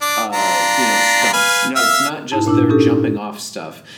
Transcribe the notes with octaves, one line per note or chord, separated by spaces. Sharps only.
D4 D6
D4 F4 A#5
B4 F5 G#5
E5 F5 E6
G#2 D#4 E4 A5
A#2 D4 E4 E6
C#4 D#4 G4 A4